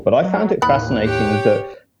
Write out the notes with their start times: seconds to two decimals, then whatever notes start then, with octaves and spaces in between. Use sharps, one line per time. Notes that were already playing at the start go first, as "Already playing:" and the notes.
0.24 F#3
0.62 D#2 A2 B3 B5 F#6
1.05 G4 C#5 G5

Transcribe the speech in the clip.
But I found it fascinating that